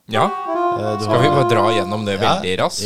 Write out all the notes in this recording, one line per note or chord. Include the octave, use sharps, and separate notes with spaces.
G4
F#4
E4
F4
F#4
E4
F4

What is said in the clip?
Ja. Eh, du Skal vi bare dra gjennom det veldig Ja, raskt?